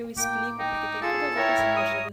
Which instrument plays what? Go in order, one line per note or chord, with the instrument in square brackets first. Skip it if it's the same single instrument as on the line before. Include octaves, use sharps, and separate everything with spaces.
[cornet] A#3 [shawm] G5 [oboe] D6
[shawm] D#4 [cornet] G5
[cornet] F4 [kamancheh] G#4 [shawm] A4
[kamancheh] E4 C#5 [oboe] A#4 [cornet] G5
[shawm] D#6